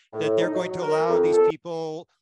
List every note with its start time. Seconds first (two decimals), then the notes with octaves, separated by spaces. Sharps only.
0.13 A2
0.41 D#4
0.55 F#3
0.82 A#4
1.08 F2
1.33 A4